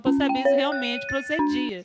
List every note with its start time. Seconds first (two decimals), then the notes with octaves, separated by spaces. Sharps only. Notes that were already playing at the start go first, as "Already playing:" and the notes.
0.07 C#4
0.29 G5
0.45 C#5
0.72 F#6
0.84 D#7
1.09 A6
1.39 D4